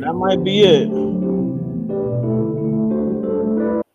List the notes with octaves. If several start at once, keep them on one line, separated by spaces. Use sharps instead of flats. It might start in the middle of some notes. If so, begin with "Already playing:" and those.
B3
D4 G4 C5
D3
F#3 A3 D4 F#4
A3
D4 G4 C5
F#3
C4 E4 G4 C5
C3
E3 B3
A3
D4 G4 B4 D5
B2
A3 E4 A4
D3
A3 E4
A3
D4 F#4 C5
G3
D4 A4 C5
A3
E4 B4 D5